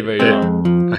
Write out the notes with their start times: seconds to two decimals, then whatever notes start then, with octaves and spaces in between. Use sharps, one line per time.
0.20 G#3 C4
0.42 F2
0.65 F3